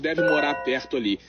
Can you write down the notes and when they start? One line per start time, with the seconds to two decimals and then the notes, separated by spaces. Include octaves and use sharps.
0.18 C5
0.28 B5
0.38 F5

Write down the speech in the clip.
deve morar perto ali.